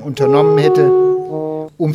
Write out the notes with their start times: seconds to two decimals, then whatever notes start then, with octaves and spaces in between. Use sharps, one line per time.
0.19 G#4
0.63 F#4
1.30 D#3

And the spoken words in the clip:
unternommen hätte, um